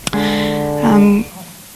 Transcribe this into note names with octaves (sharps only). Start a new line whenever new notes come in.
D3 G#3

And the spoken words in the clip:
Um,